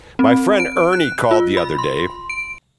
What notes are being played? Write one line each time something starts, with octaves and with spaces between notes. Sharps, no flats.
C4
D7
F#6
F4
B5
C6
D7